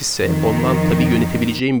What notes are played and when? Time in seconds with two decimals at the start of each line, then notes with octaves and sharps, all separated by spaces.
0.19 F2 D#3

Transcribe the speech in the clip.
ise ondan tabi yönetebileceğim